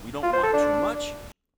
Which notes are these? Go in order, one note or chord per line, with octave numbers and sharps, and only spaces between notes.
F4
C5
A4
D4